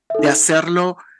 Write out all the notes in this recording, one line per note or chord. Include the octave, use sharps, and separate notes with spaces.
D#4 A4 E5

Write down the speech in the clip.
De hacerlo